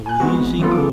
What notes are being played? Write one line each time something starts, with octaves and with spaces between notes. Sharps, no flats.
G#5 F#6
E3 G#3 B3 C4 F#4
G#1
E3 F#3 B3 F4 A4
D6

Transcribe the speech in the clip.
origem, o